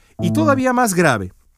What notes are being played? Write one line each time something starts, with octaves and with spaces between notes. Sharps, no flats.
A2